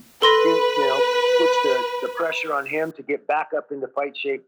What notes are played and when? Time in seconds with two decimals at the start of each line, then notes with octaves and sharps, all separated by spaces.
0.22 A4 B4 C6 A#6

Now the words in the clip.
you know puts the the pressure on him to get back up into fight shape,